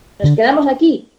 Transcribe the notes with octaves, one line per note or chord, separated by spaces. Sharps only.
D3